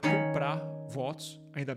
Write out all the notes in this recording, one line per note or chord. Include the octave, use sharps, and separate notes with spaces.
D#3 C#4 C#5 B5